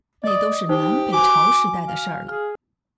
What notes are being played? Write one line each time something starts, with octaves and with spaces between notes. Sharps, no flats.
D5 D#5 D#6
D#4 G4 C5 D#6
F#4 G#5 D6
F5
G#4 F6